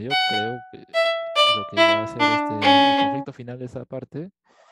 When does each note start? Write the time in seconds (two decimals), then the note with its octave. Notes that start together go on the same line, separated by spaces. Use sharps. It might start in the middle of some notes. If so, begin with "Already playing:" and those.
0.10 F#5
0.94 E5
1.36 D5
1.77 E4
2.20 D4
2.61 C#4